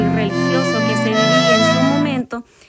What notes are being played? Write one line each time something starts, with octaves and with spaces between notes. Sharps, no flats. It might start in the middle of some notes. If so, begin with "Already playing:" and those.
Already playing: E2 C3 F3 C4 F4
C3 F3 C4 F4 D5
B2 A3 D4
D3 F3 B3 E5
A2 E3 B3 E4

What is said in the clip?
y religioso que se vivía en su momento,